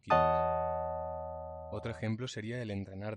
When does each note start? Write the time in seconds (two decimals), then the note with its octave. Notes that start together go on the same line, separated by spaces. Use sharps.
0.10 E2 C#5 D#5 F#5 A5 D#6